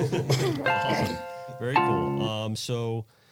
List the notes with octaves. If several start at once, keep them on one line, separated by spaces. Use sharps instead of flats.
C5 F5 A5
C#2 F4 F#5 A5